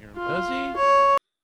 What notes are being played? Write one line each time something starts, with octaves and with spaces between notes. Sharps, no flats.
F4
C#5